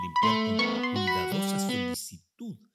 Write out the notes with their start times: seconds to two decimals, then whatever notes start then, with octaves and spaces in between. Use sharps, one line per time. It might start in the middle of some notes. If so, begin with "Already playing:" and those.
Already playing: B5
0.16 B5
0.23 A3 C6
0.59 B3 C#6
0.83 C6
0.96 F#4
1.07 B5
1.32 G3
1.69 B3